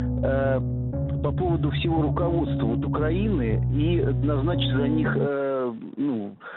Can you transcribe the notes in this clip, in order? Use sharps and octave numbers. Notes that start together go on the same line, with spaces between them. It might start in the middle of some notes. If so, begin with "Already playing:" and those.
Already playing: C#2 B2 B3
C#2 B2
E1 D2 C#3 C#4
E1 D2 C#3
E1 D2 C#3 D4
D4
E1 D2 C#3 C#4
B1 B2
B1 B2
B1 B2
B1 B2 C#4
B3
C#3 A3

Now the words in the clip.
по поводу всего руководства вот Украины и назначить за них ну,